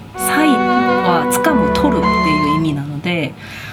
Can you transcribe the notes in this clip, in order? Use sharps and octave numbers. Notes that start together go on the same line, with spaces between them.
G3 B3 F#4
B4
D2 F#3 A3
C6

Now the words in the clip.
「才」は「掴む」「取る」っていう意味なので